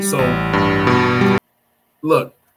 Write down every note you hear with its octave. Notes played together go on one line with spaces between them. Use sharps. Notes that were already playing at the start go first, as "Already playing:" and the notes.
Already playing: G3
A1
G2
B2
G3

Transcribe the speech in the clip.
So, look,